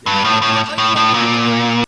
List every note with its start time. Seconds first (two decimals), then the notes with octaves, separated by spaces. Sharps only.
0.06 G2
0.24 A2
0.42 A2
0.78 A2
0.96 A2
1.14 A#2